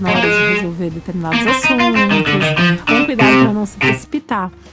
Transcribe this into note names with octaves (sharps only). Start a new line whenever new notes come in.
G#3
A#3
G#3
A#3
C4
D#4
F4
C4
D#3
D3
D#3
F3
D3
C3
C3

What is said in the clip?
na hora de resolver determinados assuntos, um cuidado para não se precipitar,